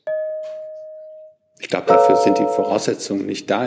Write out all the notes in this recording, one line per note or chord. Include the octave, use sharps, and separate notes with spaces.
D#5
A4 B4 C#5 F5 A#5 E6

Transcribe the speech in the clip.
Ich glaube, dafür sind die Voraussetzungen nicht da.